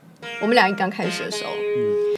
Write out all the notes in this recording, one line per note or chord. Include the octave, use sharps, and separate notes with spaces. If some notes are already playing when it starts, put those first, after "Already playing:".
A#3
F3 G#3
G#3